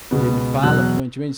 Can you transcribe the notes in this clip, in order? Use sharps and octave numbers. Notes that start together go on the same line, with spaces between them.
C#2 B2 G#3 B3
E2 B2 F#3 F#6